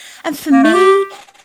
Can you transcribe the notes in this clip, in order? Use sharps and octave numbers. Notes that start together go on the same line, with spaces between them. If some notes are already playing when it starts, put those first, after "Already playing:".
A#3
A3
G4